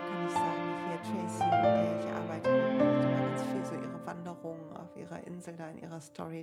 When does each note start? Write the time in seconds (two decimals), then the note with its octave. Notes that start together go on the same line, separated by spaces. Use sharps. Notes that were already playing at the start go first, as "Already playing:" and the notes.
Already playing: F3 D4 F4
0.36 A5
1.05 A2 F3 A3
1.41 G5
1.52 F5
1.63 D5
1.75 D5
2.44 C3 A3 C4 C5
2.80 D4